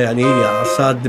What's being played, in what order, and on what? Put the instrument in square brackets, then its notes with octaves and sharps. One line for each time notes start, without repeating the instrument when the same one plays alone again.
[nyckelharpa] C5 [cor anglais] D#5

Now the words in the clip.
يعني عصاد